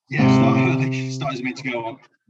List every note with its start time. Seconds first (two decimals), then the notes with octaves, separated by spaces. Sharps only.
0.19 G#2 C3
0.41 A2